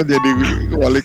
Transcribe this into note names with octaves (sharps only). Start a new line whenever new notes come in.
A5 C#6
B1 G2